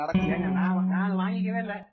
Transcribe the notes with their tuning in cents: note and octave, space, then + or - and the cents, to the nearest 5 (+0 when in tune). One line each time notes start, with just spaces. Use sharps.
F#3 +5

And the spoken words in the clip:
நடக்குது. ஏங்க நான் நான் வாங்கிக்கவே இல்ல.